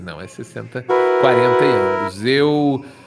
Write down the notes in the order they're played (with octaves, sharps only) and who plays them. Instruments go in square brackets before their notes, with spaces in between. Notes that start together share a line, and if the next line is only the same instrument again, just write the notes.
[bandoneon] E4 A#4 [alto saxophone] F#4 [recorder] B4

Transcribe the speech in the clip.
Não, é 60-40 em ambos. Eu